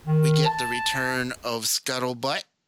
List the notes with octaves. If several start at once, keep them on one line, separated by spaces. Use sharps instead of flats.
D#3
A5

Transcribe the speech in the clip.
we get the return of Scuttlebutt